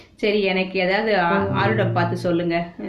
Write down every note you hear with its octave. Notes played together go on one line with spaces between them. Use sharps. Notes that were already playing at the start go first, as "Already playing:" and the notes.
G3
G2
C3
A#2